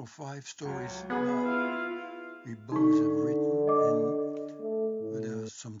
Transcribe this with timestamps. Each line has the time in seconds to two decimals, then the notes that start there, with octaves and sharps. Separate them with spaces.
0.65 C#2 F#3
1.10 B3 G#4 B4 F#5
1.42 E4 F4 F5
2.72 D3 D#4 C#6
3.67 D#5 D6
4.60 A3
5.01 A2